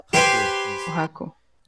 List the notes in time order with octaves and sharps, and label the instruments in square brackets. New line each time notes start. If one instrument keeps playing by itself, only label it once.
[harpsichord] G4 B4 C5 G5 G#5 C6